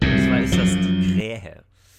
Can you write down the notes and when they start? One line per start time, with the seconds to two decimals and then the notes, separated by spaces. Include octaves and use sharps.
0.01 C2 F#2 A2
0.52 F#2 F3